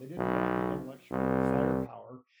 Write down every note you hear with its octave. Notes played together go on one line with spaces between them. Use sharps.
B1
C2